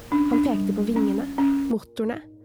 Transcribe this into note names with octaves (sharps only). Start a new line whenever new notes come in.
C#4 D4
D4
G3
C#4
C#4